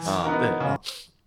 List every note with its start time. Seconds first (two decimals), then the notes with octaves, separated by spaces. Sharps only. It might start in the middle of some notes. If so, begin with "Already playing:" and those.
Already playing: E3
0.24 B3 D#4 F#4 A#4
0.60 C#3